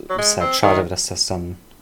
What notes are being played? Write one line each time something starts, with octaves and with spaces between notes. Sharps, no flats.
F#3
G#3
C4
D#3